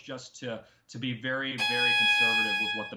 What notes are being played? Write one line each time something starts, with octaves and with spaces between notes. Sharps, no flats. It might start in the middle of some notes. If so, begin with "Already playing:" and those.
G#5